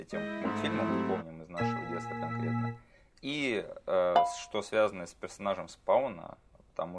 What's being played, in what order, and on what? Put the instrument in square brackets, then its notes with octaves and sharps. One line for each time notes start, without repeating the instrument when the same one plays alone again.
[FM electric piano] G#3 G6 [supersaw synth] E4 [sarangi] D#5
[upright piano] G#2 [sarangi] A3
[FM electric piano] F#3 C4 G4
[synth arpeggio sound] A#2 A#3 G#5 E6 B6
[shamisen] F5 B5